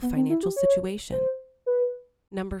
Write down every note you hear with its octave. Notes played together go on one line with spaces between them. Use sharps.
B3
C4
E4
G4
C#5
C5
B4